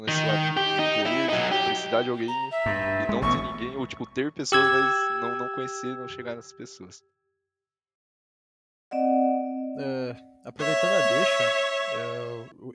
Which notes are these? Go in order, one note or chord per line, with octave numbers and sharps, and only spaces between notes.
D#3
G4
D#4
E4
F#3 D#4
G4
A#5
E5
G2
G#3
A1 B2 C#6
G4 E6 G#6
C4 D5 D#5 F#5
C#5 E5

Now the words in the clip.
nesse lado de, de player, de precisar de alguém e não ter ninguém, ou tipo, ter pessoas, mas não, não conhecer, não chegar nessas pessoas. Uh, aproveitando a deixa, uh,